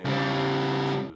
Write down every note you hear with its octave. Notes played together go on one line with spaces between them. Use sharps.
C#3 G3